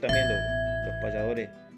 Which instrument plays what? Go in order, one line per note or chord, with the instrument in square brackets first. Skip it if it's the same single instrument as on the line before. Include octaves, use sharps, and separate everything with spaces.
[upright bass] A1 [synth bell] E5 G#6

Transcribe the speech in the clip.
también los, los, payadores